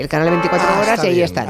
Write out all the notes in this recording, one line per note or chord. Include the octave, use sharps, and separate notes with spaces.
C4 C#4 A4 C5 D5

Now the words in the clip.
el canal 24 Ah, horas está y ahí bien, están.